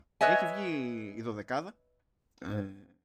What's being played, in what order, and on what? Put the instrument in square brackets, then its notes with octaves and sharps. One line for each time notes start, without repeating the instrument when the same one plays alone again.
[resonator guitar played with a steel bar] B4 C#5 D#5 E5 G#5